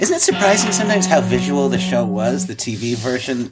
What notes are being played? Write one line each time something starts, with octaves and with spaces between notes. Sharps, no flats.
F#3 F5